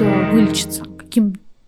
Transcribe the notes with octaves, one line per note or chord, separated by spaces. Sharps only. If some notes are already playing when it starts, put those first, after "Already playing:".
Already playing: F2 C3 D#3 G#3